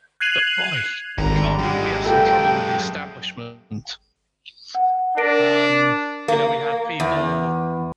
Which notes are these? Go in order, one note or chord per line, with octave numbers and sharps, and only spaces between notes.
F#6 G#6 C7 D#7 F7 F#7
G#1 G2 D3 G3 A#5
F#2 G#3 G4
A#3 A4 B4 G5
F#5
D4 A#4 A#6 D7
A#3
E2